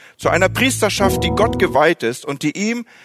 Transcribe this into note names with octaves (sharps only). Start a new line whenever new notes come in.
A1
D#1 A#1 E2 A2 F#3 A#3 B3